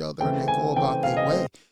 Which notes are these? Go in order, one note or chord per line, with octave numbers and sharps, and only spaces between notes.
C#3 E3 A3 C4 G5
G#5
C#3 E3 A3 C4 G5
F5
D#5
A3 C4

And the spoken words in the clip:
other and they go about their way,